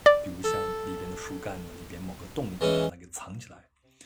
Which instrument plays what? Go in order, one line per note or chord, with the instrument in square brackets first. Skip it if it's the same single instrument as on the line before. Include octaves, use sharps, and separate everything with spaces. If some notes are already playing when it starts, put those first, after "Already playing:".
[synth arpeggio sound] D5
[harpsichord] A4
E3 G#3 C#4